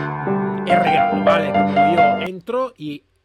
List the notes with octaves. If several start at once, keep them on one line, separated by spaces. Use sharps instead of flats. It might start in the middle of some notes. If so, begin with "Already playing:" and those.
Already playing: D2 D3
G3
G1 F5
G5
F5
G2
D5
G2 F5
F5
G1 F5